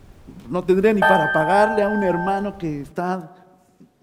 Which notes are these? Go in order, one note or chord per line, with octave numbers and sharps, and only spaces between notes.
D#5 G5 A5 G6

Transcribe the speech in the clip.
no tendría ni para pagarle a un hermano que está